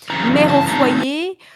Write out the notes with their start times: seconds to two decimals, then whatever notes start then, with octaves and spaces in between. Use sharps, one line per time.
0.10 F#2 C#3 E3 A#5
0.49 A5
0.68 A2 E3 G#3 C4 D#4 A#5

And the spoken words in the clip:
mère au foyer,